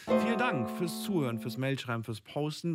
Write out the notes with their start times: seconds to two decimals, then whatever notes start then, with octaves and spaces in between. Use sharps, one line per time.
0.07 A3 F#4 C5 D#5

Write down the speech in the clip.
Vielen Dank fürs Zuhören, fürs Mailschreiben, fürs Posten.